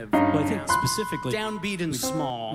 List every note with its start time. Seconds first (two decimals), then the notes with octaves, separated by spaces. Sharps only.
0.13 G2 C#4 D#4 F5 A#5
0.69 B5 C6 F#6
2.03 C4